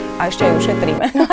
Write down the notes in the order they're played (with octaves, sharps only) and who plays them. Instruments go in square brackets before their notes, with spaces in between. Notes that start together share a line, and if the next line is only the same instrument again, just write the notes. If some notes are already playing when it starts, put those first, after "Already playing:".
Already playing: [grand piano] G3 C4 D#4 G#4
A#2 G3 C#4 G#4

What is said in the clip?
a ešte aj ušetríme.